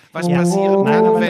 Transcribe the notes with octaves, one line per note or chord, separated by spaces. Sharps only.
F3
G3
A3